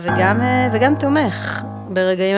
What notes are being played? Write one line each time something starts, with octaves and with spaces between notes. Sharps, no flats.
G#1 G#5 G6 G#6